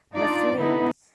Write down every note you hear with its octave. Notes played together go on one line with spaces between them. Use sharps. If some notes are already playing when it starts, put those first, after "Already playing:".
D4 D#4 F4 D5
D3 B3 D#4 E4